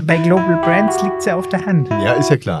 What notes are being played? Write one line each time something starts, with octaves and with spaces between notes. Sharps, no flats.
E4
E4
G4
F#4
E4
F#4